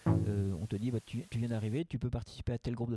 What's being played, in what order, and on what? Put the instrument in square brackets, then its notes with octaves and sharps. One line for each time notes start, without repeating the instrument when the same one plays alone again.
[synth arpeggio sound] F#2 A2 E3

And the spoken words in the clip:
euh, on te dit bah, tu, viens d'arriver, tu peux participer à tel groupe de